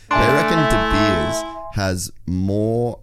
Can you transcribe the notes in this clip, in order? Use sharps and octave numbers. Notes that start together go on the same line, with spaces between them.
A3 D4 E5 G#5 C6
E4